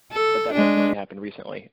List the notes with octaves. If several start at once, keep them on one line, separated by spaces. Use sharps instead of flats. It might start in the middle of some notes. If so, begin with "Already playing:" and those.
A4
G#3 D4